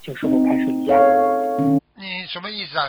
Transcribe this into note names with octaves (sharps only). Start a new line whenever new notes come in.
C4 D#4
G#4 A4 C#5 F5
D#3 C#4